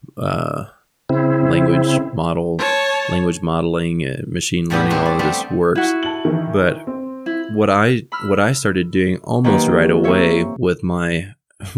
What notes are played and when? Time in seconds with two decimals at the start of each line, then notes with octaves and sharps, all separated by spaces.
1.09 C#3 C4 E4
2.58 C#5 A5
4.70 A2 G3 B3 D4 F#4 G4
4.90 G3 C4 D4 B4 C#5
5.06 D5
5.19 G3 A3 B3 C4
5.76 E4 F#4
6.03 A5 F#7
6.25 D#3 E3
6.87 C4
7.26 E4
8.12 B5 E6 F6
9.44 D#3 F#3 A#3 G4 B4
10.04 A#3 C4 F4 C#5 E5